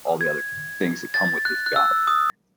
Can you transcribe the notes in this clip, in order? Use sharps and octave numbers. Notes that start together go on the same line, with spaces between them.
G#6
A6
F#6
F#6
E6
D#6